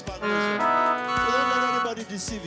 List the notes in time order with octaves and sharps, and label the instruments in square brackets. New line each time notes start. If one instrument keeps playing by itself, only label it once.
[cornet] G#3 [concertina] D5 F6
[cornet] B3 [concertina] D#4 E4 E5
[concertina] C#6 E6 F#6